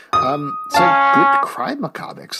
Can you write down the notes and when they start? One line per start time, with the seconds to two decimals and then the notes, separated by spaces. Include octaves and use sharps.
0.13 D#6
0.74 C#4 F5 A5